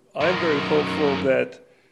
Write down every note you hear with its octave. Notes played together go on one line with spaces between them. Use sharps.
F#2 D#3